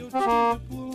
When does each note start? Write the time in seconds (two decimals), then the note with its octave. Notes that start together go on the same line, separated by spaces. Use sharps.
0.14 C4
0.20 G4
0.26 A#3